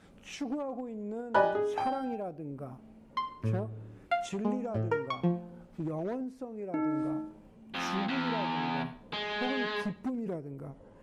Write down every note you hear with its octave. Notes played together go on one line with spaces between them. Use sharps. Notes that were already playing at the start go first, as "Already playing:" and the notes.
G4 D5 D#5 G#5 B5 F#6
G#4
G5
C6
A2
F5
G#3
A2
A#4
C#6
F3
D#4
F2
E2
G#3